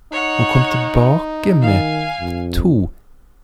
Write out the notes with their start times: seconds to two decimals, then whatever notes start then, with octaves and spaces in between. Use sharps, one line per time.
0.12 D#4 C#5 F#5
1.61 D#3 F5 G#5
2.21 F2